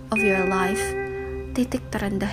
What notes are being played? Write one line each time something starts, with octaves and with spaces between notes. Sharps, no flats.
G4 D#7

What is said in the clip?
of your life, titik terendah